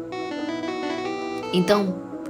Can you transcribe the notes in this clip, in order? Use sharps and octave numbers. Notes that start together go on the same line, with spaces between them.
F#4
D4
E4
E4
F#4
D4
E4
F#4
G4
A4
G4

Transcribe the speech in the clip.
Então,